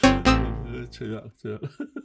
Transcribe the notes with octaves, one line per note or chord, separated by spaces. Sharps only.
G1 C4 C#5 D#7
A1 C4 D#6 E6 E7